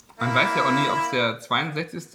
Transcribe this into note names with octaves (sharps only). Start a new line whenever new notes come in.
A#3 E4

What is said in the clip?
Man weiß ja auch nie, ob es der 62.